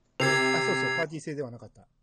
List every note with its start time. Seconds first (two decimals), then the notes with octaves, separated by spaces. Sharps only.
0.20 C3 G#6 C7 F7